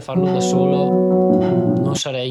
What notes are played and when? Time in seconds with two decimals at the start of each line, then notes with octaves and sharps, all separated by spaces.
0.14 F#3
0.33 B3
0.52 F#3
0.72 B3
0.91 F#3
1.10 F#3
1.30 A2
1.48 F3
1.67 A2